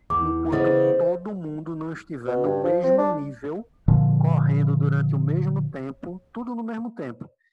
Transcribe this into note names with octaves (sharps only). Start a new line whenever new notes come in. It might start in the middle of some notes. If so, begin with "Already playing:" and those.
E2 D6
C#3 E3 B3 A4 C5 D#5
B2
G2
F3
C4
D4
A#2 D3 F3